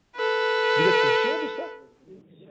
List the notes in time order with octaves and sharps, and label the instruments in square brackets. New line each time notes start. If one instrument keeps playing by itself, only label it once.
[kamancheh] A4 B4